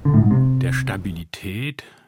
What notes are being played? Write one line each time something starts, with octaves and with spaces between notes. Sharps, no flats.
D3
A2
G#2
C3